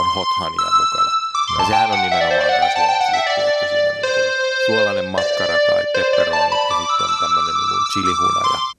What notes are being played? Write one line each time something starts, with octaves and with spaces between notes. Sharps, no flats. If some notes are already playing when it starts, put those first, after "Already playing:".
Already playing: C6
E6
D6
C6
A5
G5
F#5
E5
D5
C5
D5
F#5
G5
A5
G5
F#5
E5
D5
C5
D5
C5
D5
A5
B5
D6
D6
E6
D6
E6
D6
E6
D6
E6
D6
E6
D6
E6
D6
D6
C6